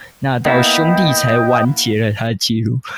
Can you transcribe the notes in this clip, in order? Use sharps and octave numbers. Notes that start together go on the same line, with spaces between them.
A#3 B3 E4 D#5 G5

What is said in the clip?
那到兄弟才完结了他的记录，